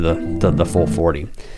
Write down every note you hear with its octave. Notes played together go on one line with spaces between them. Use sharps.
B3 E4
F#2
C#3 E3 A3
F#2
C#3 E3 A3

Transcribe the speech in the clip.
the, the, the full 40